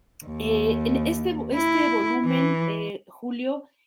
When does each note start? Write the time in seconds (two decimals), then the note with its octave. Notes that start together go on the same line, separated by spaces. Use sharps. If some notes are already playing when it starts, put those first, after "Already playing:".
0.26 D#2
1.54 E4
2.25 E3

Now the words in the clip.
eh, en este, este volumen, eh, Julio,